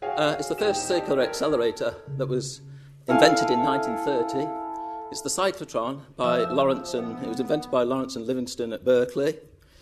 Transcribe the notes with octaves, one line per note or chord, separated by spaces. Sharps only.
F#4 G#4 C#5 F5 G#5
E1 D#4 G4 E7
G4 A4 D5 D#5 G5
A4 A#4 G#6
C#3
E4 A4 F5 G#5
F3 E5
B3